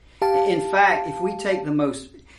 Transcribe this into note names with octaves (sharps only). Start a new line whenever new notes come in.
G4 F5 A5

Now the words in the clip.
In fact, if we take the most